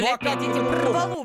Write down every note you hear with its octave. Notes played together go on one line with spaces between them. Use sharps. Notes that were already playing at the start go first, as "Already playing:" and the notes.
B2 C4 F4 B4 D5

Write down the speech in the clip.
ну ли, а опять? Я тебя по-другому? прорвало